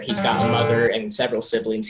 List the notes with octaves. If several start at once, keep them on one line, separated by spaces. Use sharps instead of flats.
G#3
G3
F3
D#3
A#2 D3